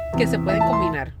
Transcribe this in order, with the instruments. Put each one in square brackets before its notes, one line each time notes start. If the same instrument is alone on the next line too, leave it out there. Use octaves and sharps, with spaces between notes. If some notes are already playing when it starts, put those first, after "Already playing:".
Already playing: [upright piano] E5
E2 C3 E3
A2 E3 E5
A5
C6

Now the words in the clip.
que se pueden combinar.